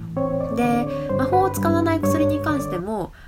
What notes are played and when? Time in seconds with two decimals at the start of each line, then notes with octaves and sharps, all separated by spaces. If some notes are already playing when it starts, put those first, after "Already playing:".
Already playing: A2 E3
0.17 C4 C#5
0.41 D5
0.63 D3 D5
0.87 C#5
1.09 G2 C5
1.33 B4
1.57 G2
2.03 G2 C#5
2.49 D3 D5